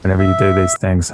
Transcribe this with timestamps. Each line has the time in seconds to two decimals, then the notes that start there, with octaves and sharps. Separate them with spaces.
0.19 E5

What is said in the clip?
whenever you do these things.